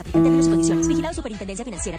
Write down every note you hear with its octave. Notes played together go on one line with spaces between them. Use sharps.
E3